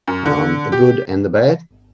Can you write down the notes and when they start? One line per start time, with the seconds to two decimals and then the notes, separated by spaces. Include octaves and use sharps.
0.08 F#2
0.25 D3
0.72 G4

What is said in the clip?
Um, the good and the bad,